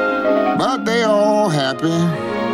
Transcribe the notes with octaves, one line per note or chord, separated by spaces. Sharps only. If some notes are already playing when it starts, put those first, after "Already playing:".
Already playing: A5
C#4
C#4 D#5
E5
C#4 F#5
C#4
F#3
C#4 E5
C#4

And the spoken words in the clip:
But they are all happy.